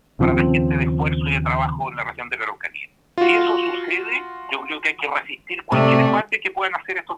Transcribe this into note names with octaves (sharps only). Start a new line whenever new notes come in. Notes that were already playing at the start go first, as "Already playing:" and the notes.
D#2 C#3 F3 C4
F4 F#4
C3 A3 D5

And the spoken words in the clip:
para la gente de esfuerzo y de trabajo en la región de la Araucanía. Si eso sucede, yo creo que hay que resistir cualquier embate que puedan hacer estos